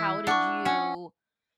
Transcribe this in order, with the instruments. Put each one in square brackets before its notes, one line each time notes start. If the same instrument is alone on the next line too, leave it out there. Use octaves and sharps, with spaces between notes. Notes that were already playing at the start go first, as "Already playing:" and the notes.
Already playing: [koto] E4
[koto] D4 [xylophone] F#5 C#6
[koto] C#4 [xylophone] F#5